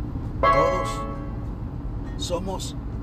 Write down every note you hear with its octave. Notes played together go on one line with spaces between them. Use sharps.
C#5 E5 C6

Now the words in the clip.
Todos somos